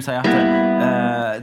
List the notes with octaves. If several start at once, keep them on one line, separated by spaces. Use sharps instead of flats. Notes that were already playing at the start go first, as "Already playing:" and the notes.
G3 A#3 B3 E4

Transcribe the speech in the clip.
jo si at uh,